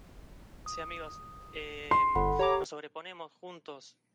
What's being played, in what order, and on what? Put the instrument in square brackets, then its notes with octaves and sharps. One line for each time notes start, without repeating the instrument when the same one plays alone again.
[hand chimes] D#6
[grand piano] C6
[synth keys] G1 [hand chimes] A4 F#5 B5
[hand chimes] G4 [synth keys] C#5 A#5 D6